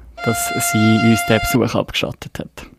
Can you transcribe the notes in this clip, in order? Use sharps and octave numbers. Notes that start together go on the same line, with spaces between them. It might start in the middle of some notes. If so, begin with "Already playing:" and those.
F5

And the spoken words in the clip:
dass sie uns diesen Besuch abgestattet hat.